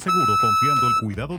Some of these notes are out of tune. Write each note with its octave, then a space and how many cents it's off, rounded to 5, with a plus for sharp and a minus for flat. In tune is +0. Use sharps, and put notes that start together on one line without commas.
E6 -15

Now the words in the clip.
seguro confiando el cuidado